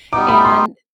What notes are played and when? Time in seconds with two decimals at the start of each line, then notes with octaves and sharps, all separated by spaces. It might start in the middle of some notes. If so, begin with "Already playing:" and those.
0.13 G3 B3 D#4 D6
0.28 B5
0.45 C6